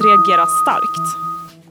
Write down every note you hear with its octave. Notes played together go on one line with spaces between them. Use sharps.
D#6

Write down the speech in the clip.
reagera starkt.